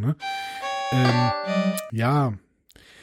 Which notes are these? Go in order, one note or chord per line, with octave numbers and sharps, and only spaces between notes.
G5
C#5 G5
D4 G4
F#3 G3 D5 D#5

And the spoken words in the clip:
Ne? Ähm, ja,